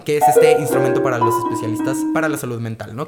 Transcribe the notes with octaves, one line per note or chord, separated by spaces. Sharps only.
D#5 F5 F#5 A5
A#4 B4 E5
D#4 F4 G4 C#5
F4 B5
D#4
D#4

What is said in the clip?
Que es este instrumento para los especialistas para la salud mental, ¿no?